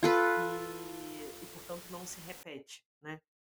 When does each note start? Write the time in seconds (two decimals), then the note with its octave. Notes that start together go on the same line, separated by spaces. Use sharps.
0.03 F4 A4 B4